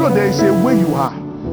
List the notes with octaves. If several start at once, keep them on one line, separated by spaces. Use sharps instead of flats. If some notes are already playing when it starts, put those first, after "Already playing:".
Already playing: C#3
B3
E4
E3